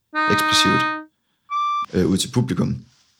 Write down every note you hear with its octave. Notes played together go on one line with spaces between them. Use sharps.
D#4
D6